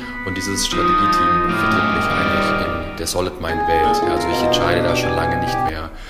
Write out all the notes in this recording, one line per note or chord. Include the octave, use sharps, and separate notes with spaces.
B3
F3 D#4 D#6
A2 D#5 D6 F6
G2 C#4
D#3 G3
G#4
A4
F4
A#4
B2
D4
G4
D6
G#5
G4